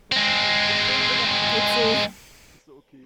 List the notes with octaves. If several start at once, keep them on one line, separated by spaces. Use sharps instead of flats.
G#3 C4